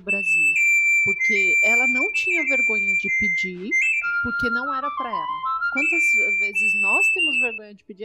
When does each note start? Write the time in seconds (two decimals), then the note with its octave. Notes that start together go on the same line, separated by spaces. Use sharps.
0.09 E7
0.25 E7
0.56 D7
1.20 C7
1.35 D7
2.14 E7
2.30 D7
2.38 C7
2.46 D7
3.08 C7
3.71 C7
3.82 E7
3.93 D7
4.03 F6
4.66 E6
4.82 D6
4.97 C6
5.13 B5
5.29 C6
5.45 E6
5.60 F6
5.77 D7
5.82 E7
5.92 D7
6.55 E7
7.18 F7
7.33 E7